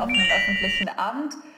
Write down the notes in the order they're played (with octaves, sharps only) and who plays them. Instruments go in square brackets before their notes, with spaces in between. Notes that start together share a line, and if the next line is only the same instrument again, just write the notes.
[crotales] D7
F7
A#6
F#7
B6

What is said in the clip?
auf einem öffentlichen Amt.